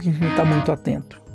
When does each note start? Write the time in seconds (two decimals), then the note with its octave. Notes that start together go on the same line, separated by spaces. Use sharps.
0.22 F2 D#4
0.45 G2